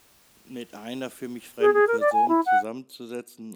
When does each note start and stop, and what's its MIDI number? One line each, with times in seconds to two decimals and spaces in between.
1.60 1.72 68
1.74 1.85 68
1.88 1.99 70
2.00 2.12 74
2.13 2.28 80
2.28 2.41 64
2.46 2.58 78